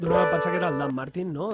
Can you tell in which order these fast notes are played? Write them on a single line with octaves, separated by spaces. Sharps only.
B4 A4 D5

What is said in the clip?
donava a pensar que era el Dan Martin, no?